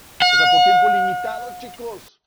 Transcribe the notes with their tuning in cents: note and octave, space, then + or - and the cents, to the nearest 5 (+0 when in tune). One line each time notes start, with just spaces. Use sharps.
F#5 -45